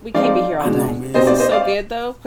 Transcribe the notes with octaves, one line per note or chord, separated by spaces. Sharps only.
F3 G#3 C4 D#4 D5 F5
B2 G#3 D4
B2 G3 C4 D#4 C5 D#5
D5
C5 D#5
D5 F5